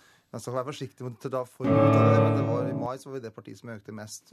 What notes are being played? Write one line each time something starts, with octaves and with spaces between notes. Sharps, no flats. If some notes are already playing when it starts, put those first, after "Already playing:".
A2 D3 D#3 A3 C#4